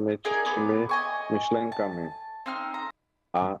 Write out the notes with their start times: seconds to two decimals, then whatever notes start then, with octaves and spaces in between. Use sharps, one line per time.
0.25 D#4 G#4 A#4 D5
0.46 B3 D6
0.89 D#5 G#5 C#6
1.72 A5
2.46 C4 D#4 F6
2.74 A#5